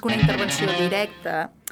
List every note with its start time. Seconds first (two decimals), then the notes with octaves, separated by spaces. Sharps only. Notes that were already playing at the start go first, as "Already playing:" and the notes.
0.09 A#2
0.19 C#3
0.29 C3
0.38 A#2
0.48 C#3
0.58 D#3
0.68 F3